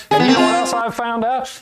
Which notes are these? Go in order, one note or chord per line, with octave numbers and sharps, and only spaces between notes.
G#4
B3
C4
F4